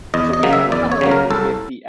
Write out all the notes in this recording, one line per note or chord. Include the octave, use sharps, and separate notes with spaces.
E2 D#5
D#5
C#3 F#3 A#3
E5
E2 D5
C#5
C#3 F#3 A#3
A#4
C2 A4